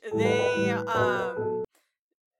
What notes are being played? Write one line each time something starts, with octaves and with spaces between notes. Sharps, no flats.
A2 E3 G3 A4
B4
B4
A2 E3 G3
B2 F#3 B4
B4
B2 F#3 A4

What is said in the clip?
They, um,